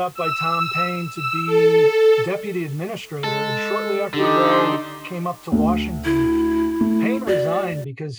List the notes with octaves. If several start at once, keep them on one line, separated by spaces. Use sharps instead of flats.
E6
E6
A4
G#3 A4
D3 D#4 G4 A4
C6
D2
E4
A3
F#4 D5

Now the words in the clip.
up by Tom Paine to be deputy administrator. And shortly after Low came up to Washington, Paine resigned because